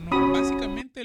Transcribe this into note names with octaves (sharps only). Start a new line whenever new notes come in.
C#4 F#4 C#5 B5 D#6